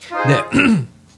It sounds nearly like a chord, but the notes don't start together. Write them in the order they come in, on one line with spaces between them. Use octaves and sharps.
F4 D#4 C5 G#4